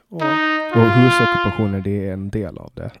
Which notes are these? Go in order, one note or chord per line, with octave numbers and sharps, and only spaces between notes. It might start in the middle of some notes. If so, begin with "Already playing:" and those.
D#4
F4